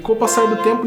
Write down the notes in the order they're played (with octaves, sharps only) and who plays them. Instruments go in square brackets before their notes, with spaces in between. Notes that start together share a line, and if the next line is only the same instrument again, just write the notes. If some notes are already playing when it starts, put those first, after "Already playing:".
[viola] F4 C5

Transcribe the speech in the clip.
com o passar do tempo